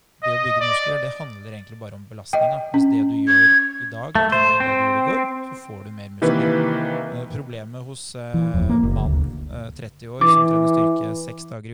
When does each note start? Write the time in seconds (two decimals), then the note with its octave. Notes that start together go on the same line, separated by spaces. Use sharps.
0.23 D#5
0.60 D5
2.33 D#5 G5
2.74 C#4
3.28 G#6
4.15 A3
4.32 C5
4.60 C4
6.21 C3 D#3 E3 A#3 B4
8.34 E3
8.54 D#1 F2
8.69 A#3
8.83 F#1
9.06 D2
10.21 E3 D6